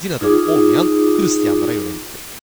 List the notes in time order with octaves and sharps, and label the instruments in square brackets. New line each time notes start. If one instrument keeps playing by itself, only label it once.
[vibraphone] D#4 F4 G#4 D6 D#6